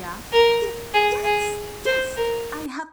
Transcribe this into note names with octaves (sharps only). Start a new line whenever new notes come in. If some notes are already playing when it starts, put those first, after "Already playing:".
A#4
G#4
G#4
C5
A#4